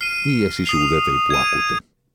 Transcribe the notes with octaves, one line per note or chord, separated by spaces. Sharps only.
F6 C7 D#7
D#6 C7 F7
G#6 D#7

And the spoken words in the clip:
ή εσείς οι ουδέτεροι που ακούτε,